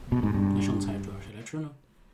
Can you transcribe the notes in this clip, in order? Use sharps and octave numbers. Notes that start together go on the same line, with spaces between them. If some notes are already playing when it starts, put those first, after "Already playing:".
B2
G#2
G2